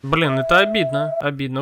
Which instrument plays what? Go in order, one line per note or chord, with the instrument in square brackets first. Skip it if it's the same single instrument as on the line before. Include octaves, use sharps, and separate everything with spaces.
[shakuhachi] E5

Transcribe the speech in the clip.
Блин, это обидно, обидно.